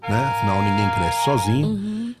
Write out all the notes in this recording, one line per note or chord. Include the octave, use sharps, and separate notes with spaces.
A#4 F5 G#5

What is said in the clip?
né? Afinal, ninguém cresce sozinho.